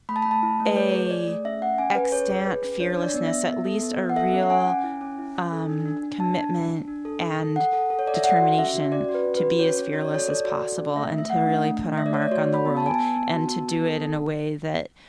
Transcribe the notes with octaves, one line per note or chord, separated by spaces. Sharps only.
A3 B5
A5
A3 B5
A5
E4
A3
B4
G#4 C#5
G#4
G#4 D5
A3
C#4 E5
C#4 F#5
C#4 G#5
C#4 B4
G#4 C#5
G#4
G#4 B4
C#4
D4 C#5
D4
D5
B3
E5
B3
B3
A4
B3
B3
F#5
A4 E5
C#4
F#5
C#4 G#5
C#4
E4
C#4
E4
C#4
A4
D4
D4
D4
D4 A5
D4
D4
D4
D4
A4
A4
A4
A4 F#5
A4
A4
C#5
A4 D5
E5
A4 F#5
F#4
C#4 E5
F#4
C#4 D5
F#4
B4
C#4
B4
F#4
C#4 C#5
C#4
F#4 C#5
D5
A4 C#5
A4 D5
F#4
A4
C#4
A3 E5
A3
E5
A3 F#5
D4
A3
A3
A3 E5
D5
A3 C#5
D5
F#4 C#5
F#4
B5
B3
A5
B3 G#5
B3 A5
B3
F#4
B3
B3
A4
A4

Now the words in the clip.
a extant fearlessness, at least a real um, commitment and determination to be as fearless as possible and to really put our mark on the world and to do it in a way that